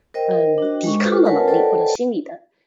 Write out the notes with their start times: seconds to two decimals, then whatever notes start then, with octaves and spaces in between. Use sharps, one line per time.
0.14 A#4 C5 D#5 G5
0.58 D4 F#4
0.83 G#3 C#6
1.01 F4 F#4 A4 B4 C5
1.25 A#4 B4 C#5 F#5 G#5 A5
1.48 A4 C5 D5 D#5 G5 A5